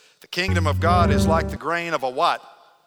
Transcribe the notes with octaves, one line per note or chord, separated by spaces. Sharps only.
F#2
D2 G#2 G3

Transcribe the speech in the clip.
The kingdom of God is like the grain of a what?